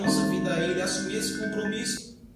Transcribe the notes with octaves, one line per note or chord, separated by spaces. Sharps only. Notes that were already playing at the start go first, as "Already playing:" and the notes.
D#3 G3 C4 D#4 A6
F#6
G6
F#6
F#6
F#6
F#6
G6
A6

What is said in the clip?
nossa vida a Ele, assumir esse compromisso.